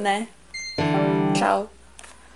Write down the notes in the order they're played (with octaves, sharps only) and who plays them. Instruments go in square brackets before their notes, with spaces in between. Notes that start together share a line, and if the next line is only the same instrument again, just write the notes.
[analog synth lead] C7
[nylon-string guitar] D3 E3
[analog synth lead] G3